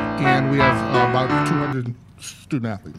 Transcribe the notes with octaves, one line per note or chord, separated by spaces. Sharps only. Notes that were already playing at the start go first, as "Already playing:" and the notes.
Already playing: A1 D4
A2 F#4
A1 E4
B3 F#4
D3 D4